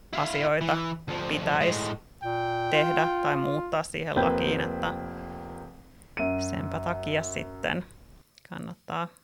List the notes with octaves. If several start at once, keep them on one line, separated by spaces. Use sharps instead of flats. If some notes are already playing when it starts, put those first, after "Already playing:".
E4 F5
E3
D2 F3
A2 G#3
A#2 G5
F4
F1 A#3 C4 B4 G5 G6
F#2 D#7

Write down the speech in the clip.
asioita pitäisi tehdä tai muuttaa siihen lakiin, että senpä takia sitten kannattaa